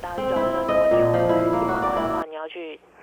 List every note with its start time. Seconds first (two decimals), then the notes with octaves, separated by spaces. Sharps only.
0.18 C4
0.36 E4
0.69 D#5
0.91 A#2
1.14 F3
1.29 E4
1.53 A#3
1.68 F#4
1.82 D5
1.96 E4